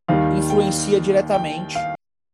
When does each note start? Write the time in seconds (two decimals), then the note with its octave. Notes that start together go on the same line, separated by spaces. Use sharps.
0.08 D#2 D#3 G3 F5
0.50 G5
1.33 G5
1.75 F5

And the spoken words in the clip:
influencia diretamente